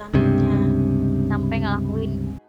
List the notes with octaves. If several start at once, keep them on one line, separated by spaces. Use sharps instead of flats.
C#2 G2 C3